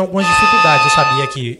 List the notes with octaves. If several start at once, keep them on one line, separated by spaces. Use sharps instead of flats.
A5 D#6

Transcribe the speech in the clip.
algumas dificuldades. Eu sabia que